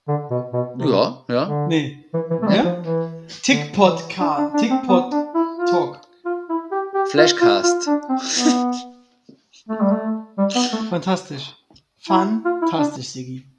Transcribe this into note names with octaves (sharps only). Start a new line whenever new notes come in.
D3
B2
B2
C3
D3
E3
E3
A3
G3
F3
E3
D3
E3
D4
D4
D4
C4
B3
D4
E4
F4
F4
E4
G4
G4
F4
F4
F4
D4
C4
B3
A3
G3
A3
G3
B3
A3
E4
F4
E4
D4